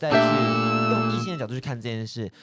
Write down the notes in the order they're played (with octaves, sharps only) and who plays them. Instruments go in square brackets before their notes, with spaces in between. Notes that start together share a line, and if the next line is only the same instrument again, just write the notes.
[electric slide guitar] A#2 [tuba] A3 [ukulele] D4 G4 E5 [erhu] E6